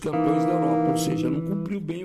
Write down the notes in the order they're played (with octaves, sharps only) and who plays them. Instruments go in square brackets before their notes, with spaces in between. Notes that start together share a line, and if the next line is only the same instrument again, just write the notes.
[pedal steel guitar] E3 [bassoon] A#3 [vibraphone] D#4